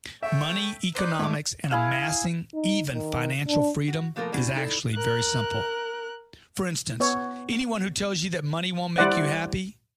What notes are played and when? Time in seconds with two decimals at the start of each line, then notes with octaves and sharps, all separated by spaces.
0.23 A3 C#5 E5 G5
0.95 D#4 B4 C5 D5
1.19 G#2 A3 C#5 D6
1.71 E4 G#4 F5
2.54 D#4
2.94 D#3
3.47 D4
3.88 F#4
4.16 B2 F3 A3 A#3 A4 A#4
4.32 G3 C#4 D4 E4 F#4 F#5
4.55 D#4 E4 A4 D5
4.94 A#4 F#6
7.00 B3 C#5
8.98 G3 E4 C5 D5 F#5